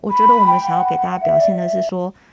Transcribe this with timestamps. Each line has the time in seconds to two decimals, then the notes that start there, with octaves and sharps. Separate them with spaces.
0.10 B5
0.46 G5
0.66 F#5
1.21 E5
1.39 D5
1.59 E5